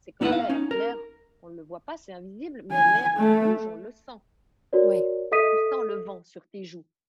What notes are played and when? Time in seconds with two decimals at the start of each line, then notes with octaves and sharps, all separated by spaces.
0.21 B3 D#4 E4 A4 B4 F#5
0.32 F5
0.49 C#4 D#4
0.71 A#4
2.72 G#5
3.17 A3
4.73 F#4 A#4 C#5 D5
5.32 A4 D#5 E5 D#6 B6 D#7